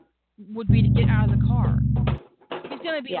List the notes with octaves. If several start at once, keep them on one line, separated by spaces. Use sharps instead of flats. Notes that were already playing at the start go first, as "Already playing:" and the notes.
C#2 A#2 C#3 G3